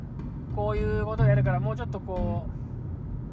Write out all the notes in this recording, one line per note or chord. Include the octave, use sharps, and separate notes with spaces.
G1
A#1
A1 G2
C3 F#3
A3
G#2 D#3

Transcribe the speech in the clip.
こういうことをやるからもうちょっとこ